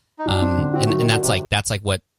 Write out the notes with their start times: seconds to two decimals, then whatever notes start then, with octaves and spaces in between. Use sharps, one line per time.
0.19 D#4
0.26 F#3 D4
0.42 C4
0.58 D3
0.73 C4 F#4
0.85 A3
0.90 F#3
0.98 D#3
1.06 D3 F#4
1.22 C3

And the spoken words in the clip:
Um, and and that's like that's like what